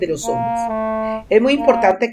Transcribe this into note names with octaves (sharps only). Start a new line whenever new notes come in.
A#3
A3
A#3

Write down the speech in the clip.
de los hombres. Es muy importante